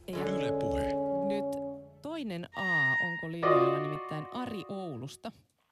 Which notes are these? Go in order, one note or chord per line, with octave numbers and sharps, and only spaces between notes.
D3 G#3 C#4
A#5
F4 F#4 D5 D#5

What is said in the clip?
Ja Yle Puhe. nyt toinen A, onko linjoilla nimittäin Ari Oulusta.